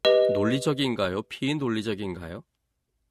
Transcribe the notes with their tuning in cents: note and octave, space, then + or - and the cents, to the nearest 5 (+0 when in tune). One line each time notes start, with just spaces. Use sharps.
G4 +10 B4 +0 D#5 +0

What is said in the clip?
논리적인가요? 비논리적인가요?